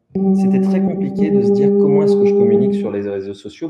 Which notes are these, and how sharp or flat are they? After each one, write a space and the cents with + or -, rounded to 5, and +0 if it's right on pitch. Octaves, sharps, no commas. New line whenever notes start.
G3 -30
G3 +45